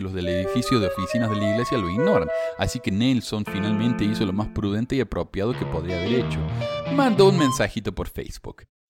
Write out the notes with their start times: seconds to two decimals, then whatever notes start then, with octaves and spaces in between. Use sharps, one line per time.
0.24 D5
0.43 G4
0.65 D#6
0.81 C#5
0.96 C#6
1.09 D#5
1.28 C#6
1.42 E5
1.60 C#6
1.97 B4
2.27 E5
3.47 F3 A3
5.54 C#2
5.90 E4
6.06 A#3
6.20 D#2
6.50 A#2
6.61 D5
6.87 E3
7.02 C4
7.17 C#3
7.39 C6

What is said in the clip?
los del edificio de oficinas de la iglesia lo ignoran, así que Nelson finalmente hizo lo más prudente y apropiado que podría haber hecho. Mandó un mensajito por Facebook.